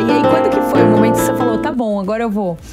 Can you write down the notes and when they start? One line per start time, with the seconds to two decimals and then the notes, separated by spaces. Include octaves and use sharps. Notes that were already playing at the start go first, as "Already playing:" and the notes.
Already playing: A#2 A3 E4 G4
0.09 D4
0.24 C4
0.31 A#3
0.53 D4
0.75 A#2 F3 A3 D4
0.96 D4
1.18 E4
1.40 E4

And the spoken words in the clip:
E aí, quando que foi o momento que você falou, tá bom, agora eu vou?